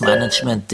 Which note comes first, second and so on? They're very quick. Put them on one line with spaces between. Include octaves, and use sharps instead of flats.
D#5 C5 D5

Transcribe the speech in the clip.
Management